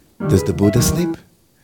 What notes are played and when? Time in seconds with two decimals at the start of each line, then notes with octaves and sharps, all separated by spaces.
0.20 D3 D#3 F#3 G3 A#3
0.35 G#4 B4
0.50 C#2
0.63 E2 E5
0.75 C2 D#3 F#3 A#3
0.97 E3